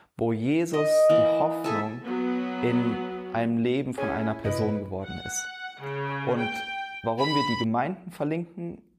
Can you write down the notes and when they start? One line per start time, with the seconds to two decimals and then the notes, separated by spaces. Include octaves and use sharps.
0.73 A#4 D#5
1.09 E3 A#3
1.64 G#4 A4 E5
2.04 F#3 B3
3.98 C#4 E4 G#4 C#5 G#5
4.45 G2 C3 B3 E4 B4 D#5
5.05 F#5
5.80 C#3
6.38 G5
7.19 B5